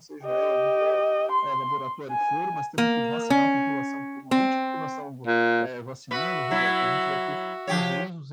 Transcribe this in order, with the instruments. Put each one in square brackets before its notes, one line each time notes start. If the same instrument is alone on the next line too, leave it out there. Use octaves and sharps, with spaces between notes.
[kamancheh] G4 D#5
C6
G#5
[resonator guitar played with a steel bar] A#3
C#4
C4
[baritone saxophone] A#2
[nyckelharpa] F#4 E5 [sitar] B4
[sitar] F#3 E4
F3 G4 C#5